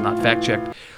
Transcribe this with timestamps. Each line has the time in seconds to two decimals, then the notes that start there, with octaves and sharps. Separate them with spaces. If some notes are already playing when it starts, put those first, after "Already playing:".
Already playing: A2 F4
0.19 E3